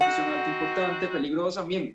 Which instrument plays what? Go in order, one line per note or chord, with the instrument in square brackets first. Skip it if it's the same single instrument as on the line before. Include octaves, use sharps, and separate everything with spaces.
[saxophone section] C4 D#4 F#4 [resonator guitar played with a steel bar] F#5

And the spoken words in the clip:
presión alta importante, peligrosa, bien,